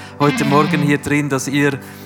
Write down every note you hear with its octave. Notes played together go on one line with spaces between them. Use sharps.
D4
C4
A#3
A3
G3
F3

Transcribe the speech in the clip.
heute Morgen hier drin, dass ihr